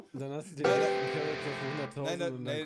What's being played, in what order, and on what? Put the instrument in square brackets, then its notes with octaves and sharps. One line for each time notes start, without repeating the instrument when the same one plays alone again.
[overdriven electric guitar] A3 C4 [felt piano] G4 [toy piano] B4